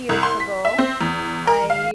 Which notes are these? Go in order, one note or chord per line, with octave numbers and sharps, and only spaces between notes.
C2
C6
B6
E5
C4
E2
A#4
F5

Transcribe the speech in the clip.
years ago, I